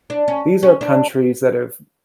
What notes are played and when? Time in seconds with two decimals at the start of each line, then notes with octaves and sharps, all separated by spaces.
0.10 D4
0.28 C#4
0.63 C#4
0.81 D4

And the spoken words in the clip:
these are countries that have